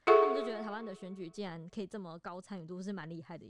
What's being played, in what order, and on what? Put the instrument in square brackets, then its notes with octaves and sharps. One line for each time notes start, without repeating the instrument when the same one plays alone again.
[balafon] F4 G#4 A4 E5 F#5 C#6